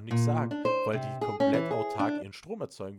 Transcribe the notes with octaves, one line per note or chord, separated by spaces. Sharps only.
A#2
D4
C5
C3
G#4
C#4
E3
G#4
D4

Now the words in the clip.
nichts sagen, weil die komplett autark ihren Strom erzeugen.